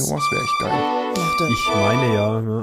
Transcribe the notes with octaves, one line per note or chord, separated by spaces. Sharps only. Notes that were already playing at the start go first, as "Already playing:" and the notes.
D6
B3 D4 F#4 A4
D6
B3 E4 A4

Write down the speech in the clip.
eine Ohr, das wäre echt geil. Macht er. ich meine ja, ne?